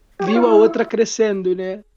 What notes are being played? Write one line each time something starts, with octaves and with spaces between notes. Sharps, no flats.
G4
C#5
F4
E4